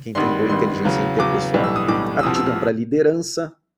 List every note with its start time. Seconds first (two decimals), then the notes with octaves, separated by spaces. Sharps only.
0.15 G#1 G2 D#3 G3 C6
0.49 G#1 G2 D#3 G3 C6
0.85 E2 C#3 F#3
1.18 E2 C#3 F#3 D6
1.54 B1 A2 E3 G3
1.64 E6
1.76 D#6
1.88 B1 A2 E3 G3 D6
2.19 E6
2.23 E1 E2 C3 F3 D#6
2.35 E6
2.47 F6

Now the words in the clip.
Quem tem boa inteligência interpessoal? Aptidão para liderança,